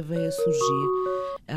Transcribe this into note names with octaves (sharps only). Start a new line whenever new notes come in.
C#5
A#4
F#4 C#6 D#6
F#4
C#5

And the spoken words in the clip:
veio a surgir a